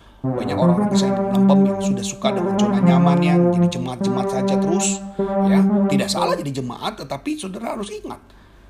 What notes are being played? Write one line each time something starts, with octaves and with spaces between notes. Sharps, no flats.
C3
B2
G#2
G2
F3
G#3
G3
G#3
G3
F3
G3
G#3
G3
F3
G3
G3
G#3
G3
F3